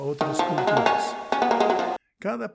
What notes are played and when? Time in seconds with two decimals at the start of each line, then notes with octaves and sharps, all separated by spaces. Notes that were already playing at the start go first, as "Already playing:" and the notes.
0.21 D#3
0.39 F3
0.58 F#3
0.67 G#3
0.77 A#3
0.86 C#4
1.32 C#4
1.42 B3
1.51 A#3
1.60 G#3
1.70 F#3
1.79 F3